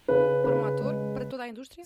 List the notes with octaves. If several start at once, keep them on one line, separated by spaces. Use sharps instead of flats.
C#3 B4
C#3 B4
G#3